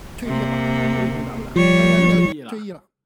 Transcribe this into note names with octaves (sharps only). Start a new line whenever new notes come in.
C3 A#3
F3 G3 C#5